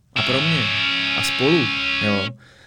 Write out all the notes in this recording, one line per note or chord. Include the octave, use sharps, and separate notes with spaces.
C#4 E5